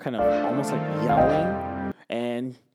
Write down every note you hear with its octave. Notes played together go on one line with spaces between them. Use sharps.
F3 A3 D4 A4 D5 F5
D#3 A3 C4 F4 A4
F5
F2 C3 G3 D#5 G5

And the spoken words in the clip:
kind of almost like yelling, and